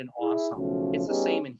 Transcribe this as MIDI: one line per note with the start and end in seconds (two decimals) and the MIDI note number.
0.20 0.49 64
0.20 0.49 68
0.56 1.05 35
0.56 1.05 49
0.56 1.05 53
0.56 1.05 57
0.56 1.05 61
0.56 1.05 66
1.07 1.38 55
1.07 1.38 59
1.07 1.38 61
1.07 1.38 63
1.07 1.38 67
1.07 1.38 68